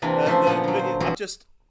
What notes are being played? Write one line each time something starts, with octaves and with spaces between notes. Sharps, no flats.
C3 E3 A#3 C4 D4
C#3 F3 A3 C5 E5 C6
A#2 F3 B3 C5 F#5
D3 F#3
C5
F2 B2 E3 F#4 C6